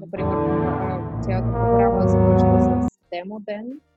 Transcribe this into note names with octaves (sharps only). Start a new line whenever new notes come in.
E2 A2 D3
A#1 A2
A#3
D#2 G#2 F#3 B3